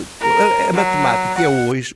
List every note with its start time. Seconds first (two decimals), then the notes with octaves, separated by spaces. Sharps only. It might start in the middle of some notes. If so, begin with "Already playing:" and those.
0.20 A#4
0.74 F#3
1.38 F#5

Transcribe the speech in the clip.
A, a matemática é hoje